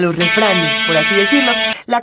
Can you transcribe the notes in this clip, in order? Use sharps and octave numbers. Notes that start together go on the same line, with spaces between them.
A3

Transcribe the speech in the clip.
los refranes, por así decirlo. La